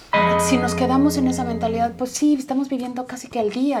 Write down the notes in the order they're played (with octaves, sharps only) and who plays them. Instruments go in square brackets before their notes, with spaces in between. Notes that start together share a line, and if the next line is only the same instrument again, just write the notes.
[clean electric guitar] F2 G#3 D#5 B5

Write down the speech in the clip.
si nos quedamos en esa mentalidad, pues sí, estamos viviendo casi que al día.